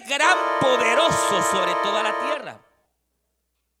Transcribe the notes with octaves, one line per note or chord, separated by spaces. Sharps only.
E4 F4 A4 A#4 D5 D#5